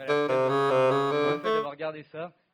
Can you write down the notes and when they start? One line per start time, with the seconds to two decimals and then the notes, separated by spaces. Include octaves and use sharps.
0.08 D3
0.28 C3
0.49 C#3
0.71 C3
0.91 C#3
1.12 D3
1.45 A3